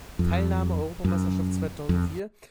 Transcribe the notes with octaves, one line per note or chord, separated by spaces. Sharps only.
F2
F#2
F2